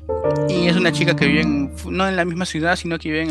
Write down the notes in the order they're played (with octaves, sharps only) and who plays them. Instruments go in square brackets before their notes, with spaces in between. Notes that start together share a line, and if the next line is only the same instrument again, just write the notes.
[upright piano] A4 C5
[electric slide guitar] D3 [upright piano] A#4 D5
[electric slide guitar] F3 A#3 D#4
D3
F3 A#3 D#4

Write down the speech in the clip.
Y es una chica que vive no en la misma ciudad, sino que vive en